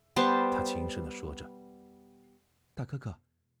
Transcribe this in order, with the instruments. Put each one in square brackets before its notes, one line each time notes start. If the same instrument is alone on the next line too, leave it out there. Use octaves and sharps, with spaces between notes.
[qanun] G3 B3 C5 A5